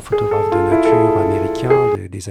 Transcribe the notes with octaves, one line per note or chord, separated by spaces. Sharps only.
G#4
A4
F4
E4
A4
G#4
G#4